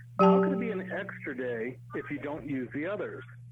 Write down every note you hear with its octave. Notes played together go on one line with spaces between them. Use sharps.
F#3 G4 G5 A5